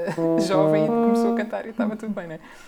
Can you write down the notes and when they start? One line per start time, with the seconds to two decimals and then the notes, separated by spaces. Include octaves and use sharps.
0.18 E3
0.53 D#3
0.88 A#3